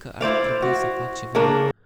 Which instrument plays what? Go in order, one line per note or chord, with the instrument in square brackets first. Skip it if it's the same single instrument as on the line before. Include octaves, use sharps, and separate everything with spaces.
[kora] E4 C5 D5 F5
F#4
C#3 A#3 D4